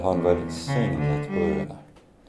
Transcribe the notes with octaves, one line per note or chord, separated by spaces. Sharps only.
E2
C#3
D3
G3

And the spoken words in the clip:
'han velsignet brødene'.